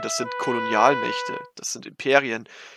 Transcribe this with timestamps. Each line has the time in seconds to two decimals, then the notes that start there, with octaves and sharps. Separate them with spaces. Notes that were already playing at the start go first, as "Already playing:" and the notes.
Already playing: E5
0.25 B4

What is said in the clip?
Das sind Kolonialmächte, das sind Imperien.